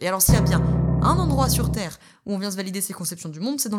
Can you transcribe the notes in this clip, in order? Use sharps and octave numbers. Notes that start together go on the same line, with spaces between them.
C#2 C3 E3 F#3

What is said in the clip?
Et alors s'il y a bien un endroit sur Terre où on vient se valider ses conceptions du monde, c'est dans